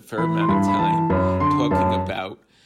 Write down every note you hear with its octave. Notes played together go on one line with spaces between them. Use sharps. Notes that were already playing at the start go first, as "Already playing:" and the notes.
E3 B5
C6
G2 B5
B5
E3 A5
F#2 B5
D3 C6
F#2 A5